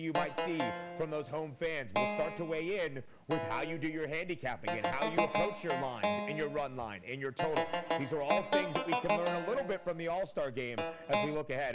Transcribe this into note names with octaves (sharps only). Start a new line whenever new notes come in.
F3
E3
F3
G#3
E3
F3
F3
A3
G#3
G#3
F3
G#3
F3
E3
F3
E3
G#3
D4
C4
B3
G#3
F3
E3
G#3